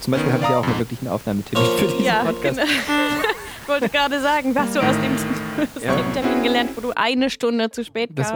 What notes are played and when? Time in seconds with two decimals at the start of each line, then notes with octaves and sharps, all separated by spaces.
0.13 D#3 B3 C#4
0.42 D5 F5 A#5 D#6
0.63 F2 G#2
1.55 F3 A#3 C#5
2.87 D4
4.58 G3 A#3
4.80 A1 A2 D#3 A3 D#5 D7
5.88 C2 A2 F#3 B3 C#5 C#6
6.22 C4 C#4 E4 F#4 G#4